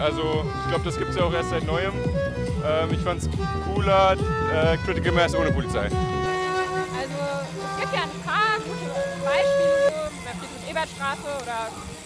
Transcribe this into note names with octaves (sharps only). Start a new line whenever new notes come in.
E4
A4
G4
A4
F#4
G4
B4
C#5
B4
A4
G4
G4
G4
A4
B4
B4
C#5
F#4
F#4
G4
A4
B4
C#5
C#5